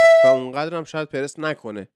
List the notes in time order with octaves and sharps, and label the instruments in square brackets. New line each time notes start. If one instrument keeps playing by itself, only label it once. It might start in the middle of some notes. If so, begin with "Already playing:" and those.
Already playing: [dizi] E5